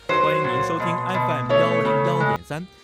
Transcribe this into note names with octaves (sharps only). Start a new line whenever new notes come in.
F#3 C5
A#2
B2
B2
A3 C#5
C#3
G#3